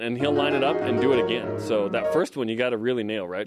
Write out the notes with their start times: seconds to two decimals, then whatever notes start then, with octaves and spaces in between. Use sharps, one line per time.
0.20 G#2 C#4 F4
0.36 D#4 F#4
0.50 F3 F4 G#4
0.66 D#4 F#4
0.81 G#2 D#4 F#4
0.97 F#4 A#4
1.12 F3 A#4 C#5
1.43 G#2
1.74 F#3
1.96 D#5
2.04 A#4 C#5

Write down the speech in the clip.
And he'll line it up and do it again. So that first one you got to really nail, right?